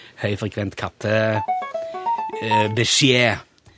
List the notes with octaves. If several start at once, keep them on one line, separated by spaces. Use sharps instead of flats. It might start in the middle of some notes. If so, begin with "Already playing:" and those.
A5
F#5
C#5
E5
F#4
A#5
A5
A4
A#5
A4